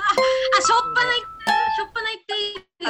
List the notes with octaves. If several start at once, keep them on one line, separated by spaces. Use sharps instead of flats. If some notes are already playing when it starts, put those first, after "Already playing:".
C5 C6
E6
G#5 A5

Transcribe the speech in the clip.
あ、しょっぱなしょっぱな行っていいですか？